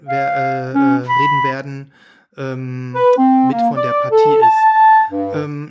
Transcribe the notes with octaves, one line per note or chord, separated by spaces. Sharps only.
F5
C#4
B5
B4
C4
A#3
D5
A4
A5
G2